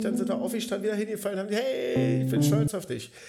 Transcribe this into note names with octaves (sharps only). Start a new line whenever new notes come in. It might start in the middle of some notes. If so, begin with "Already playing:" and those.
Already playing: A3
B3
C3 C4
D3 D4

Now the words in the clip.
Dann sind wir aufgestanden, wieder hingefallen, haben die, hey, ich bin stolz auf dich.